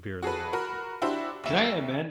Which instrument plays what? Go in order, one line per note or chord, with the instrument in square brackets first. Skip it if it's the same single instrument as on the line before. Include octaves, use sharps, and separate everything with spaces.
[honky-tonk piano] F#4 G#4 A4 B4
F#4 A#4 B5
D4 E4 F#4 G4 C5 E5
D#2 E5 E7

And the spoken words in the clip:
beer in the world. Can I amend